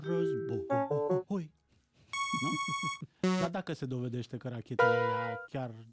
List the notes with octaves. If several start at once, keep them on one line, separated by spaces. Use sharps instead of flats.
E4 G4
C#4 A5
D3
F#3
C#6
F#3
A#4 B4 F5 B5 F6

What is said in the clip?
război. Nu? Dar dacă se dovedește că rachetele alea chiar